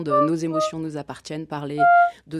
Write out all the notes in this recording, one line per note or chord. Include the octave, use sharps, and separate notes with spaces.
D5
D#5
F5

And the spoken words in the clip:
de nos émotions nous appartiennent, parler de